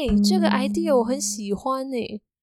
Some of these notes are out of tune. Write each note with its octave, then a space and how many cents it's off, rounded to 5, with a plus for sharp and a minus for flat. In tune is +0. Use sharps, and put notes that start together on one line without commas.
G#3 -30